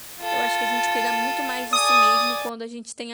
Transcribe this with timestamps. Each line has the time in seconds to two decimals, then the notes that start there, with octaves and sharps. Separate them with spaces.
0.20 F4 A4
1.73 D5 G#5 D#6